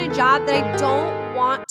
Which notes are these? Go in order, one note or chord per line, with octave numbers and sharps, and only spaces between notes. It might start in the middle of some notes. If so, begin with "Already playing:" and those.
Already playing: E2 C#3 E3 B4
A4
A4
A4
G#2 D#3 G#4
G4
A4
G#4